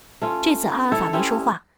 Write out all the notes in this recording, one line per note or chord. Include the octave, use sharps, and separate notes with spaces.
A3 C#4 F4
E4 A4 C#5
C4 C#4 E4 G4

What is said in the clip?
这次阿尔法没说话。